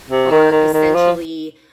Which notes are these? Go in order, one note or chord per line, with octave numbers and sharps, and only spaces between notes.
C3
D#3
D#3
D#3
F3